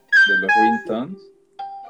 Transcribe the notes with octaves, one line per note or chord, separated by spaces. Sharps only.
G#6
G6
G#5